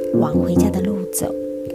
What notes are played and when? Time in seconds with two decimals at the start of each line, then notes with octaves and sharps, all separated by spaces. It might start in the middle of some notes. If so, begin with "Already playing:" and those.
0.14 A#2
0.34 F2
0.56 F2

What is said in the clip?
往回家的路走。